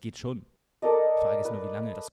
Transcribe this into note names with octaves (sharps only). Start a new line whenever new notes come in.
A4 A#4 D5 D#5
B4